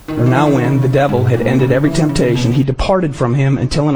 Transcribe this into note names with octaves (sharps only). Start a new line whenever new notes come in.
D#3
E3
D#3
C#3
G#2
A#2
C#3
E3
C#3
B2